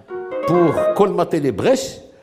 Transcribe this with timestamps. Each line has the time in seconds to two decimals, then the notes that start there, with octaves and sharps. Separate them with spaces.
0.08 F#4 A#4
0.31 D#4 C5
0.43 C#5
0.54 F#4 A#4 C5
0.66 C#5
0.77 F4 D#5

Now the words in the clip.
pour colmater les brèches,